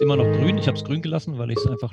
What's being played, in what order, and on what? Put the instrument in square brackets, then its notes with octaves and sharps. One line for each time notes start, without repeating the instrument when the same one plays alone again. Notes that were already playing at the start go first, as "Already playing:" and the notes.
Already playing: [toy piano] A4
[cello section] G#2 D#3 G#3
[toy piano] G#4